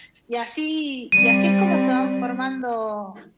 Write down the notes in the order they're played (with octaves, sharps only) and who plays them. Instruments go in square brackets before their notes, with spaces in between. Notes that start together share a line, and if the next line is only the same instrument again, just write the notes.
[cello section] G3 C4 [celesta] D#7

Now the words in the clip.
Y así, y así es como se van formando